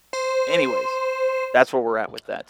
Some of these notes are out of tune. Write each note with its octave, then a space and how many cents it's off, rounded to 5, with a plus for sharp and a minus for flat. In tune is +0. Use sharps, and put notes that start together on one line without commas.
C5 -5